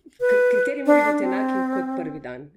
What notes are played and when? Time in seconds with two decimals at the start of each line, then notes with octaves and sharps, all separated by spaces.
0.20 B4
0.86 D4
1.20 C4